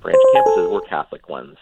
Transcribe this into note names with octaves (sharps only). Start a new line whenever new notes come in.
C5
C5
G#5
A4